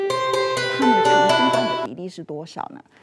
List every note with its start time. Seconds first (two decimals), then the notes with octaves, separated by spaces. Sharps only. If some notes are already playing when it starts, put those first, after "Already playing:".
Already playing: G4
0.10 C5
0.34 G4 C5
0.57 B4
0.82 A4
1.05 D4 F#4
1.29 E4
1.53 E4